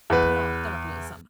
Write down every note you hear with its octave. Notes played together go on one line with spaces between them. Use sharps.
E2 B4